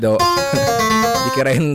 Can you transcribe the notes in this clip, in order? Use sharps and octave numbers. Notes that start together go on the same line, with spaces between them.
F4
C#4
C#4
A#3
A3
A3
A#3
C4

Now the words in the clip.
dok. Dikirain